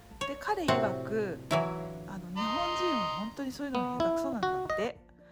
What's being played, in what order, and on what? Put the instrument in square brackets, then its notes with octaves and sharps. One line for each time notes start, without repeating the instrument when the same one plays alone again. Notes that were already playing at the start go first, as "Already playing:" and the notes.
[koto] C#5
A2 C3 C4 F#4 F#5
E3 F#3 E4
[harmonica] D#5 A#5 C6
[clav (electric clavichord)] B3
E4
F#4
D#5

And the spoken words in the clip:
で彼曰くあの日本人は本当にそういうのが下手くそなんだって